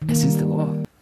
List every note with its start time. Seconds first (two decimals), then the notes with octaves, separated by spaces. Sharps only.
0.02 D#3
0.09 A#3
0.16 D#3
0.23 G3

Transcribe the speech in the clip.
Jeg syns det var